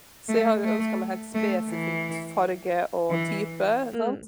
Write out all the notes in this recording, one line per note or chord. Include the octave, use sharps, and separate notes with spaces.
A3
A3
A3
E3
E3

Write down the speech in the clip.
Så jeg har jo ønska meg helt spesifikt farge og type. Mm.